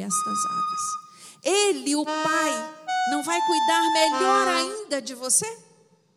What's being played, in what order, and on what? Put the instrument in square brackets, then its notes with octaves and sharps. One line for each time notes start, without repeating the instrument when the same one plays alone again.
[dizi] D#6
[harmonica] D#4
F#5
A5
C4